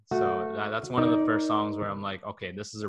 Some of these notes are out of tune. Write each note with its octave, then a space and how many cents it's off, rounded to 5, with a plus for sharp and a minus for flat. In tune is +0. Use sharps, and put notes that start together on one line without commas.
A3 +0 F#4 -15
D#4 +10 A#4 +5 D5 -10